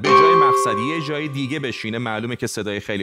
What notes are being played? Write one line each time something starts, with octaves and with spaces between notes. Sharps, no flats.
G4 C5 C#6